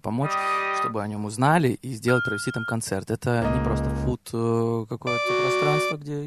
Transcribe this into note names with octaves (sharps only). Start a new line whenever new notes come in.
G3 G4 D#5 D#6
F6
C#2 A#3 D#5
D5
F#4